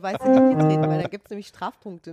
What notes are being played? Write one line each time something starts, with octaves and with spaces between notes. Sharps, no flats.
C4
D#3